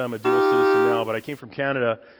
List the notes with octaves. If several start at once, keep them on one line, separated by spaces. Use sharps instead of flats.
D#4 F4 G4